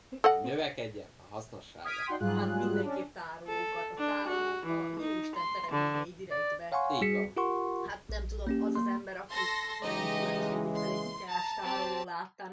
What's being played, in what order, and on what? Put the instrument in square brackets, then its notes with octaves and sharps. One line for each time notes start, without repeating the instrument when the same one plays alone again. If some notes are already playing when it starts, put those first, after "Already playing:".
[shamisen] A4 D#5 F#5
[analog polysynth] D#6 F6 G#6 B6 D7 D#7
D4 D#4 F#4 F#5 G5 C6
G#2 F#3 G3 F4 G#4 F#6
C#4 D4
[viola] A4
D4
F#4
E3
D#4
C6
D3
[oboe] D5
[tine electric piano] C#5 F5 F#5 G#5 C6 C#6
G3 F#4 G#4 B6 C#7
F4 G4 A#4 F#5 C6 C#6
A#1
A#3 C#4 G4
A#3 C6
[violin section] A4 C6 A#6
[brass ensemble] C#3 E3 G#3 [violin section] D#4 G4 D#5
[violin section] C6
A5 A#5
C4 G4 A5